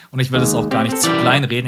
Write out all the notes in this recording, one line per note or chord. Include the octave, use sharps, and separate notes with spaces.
D#2 G#3
C4 G4
C4 A4
F#2 E3 G3 D5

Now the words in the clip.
Und ich will das auch gar nicht zu klein reden.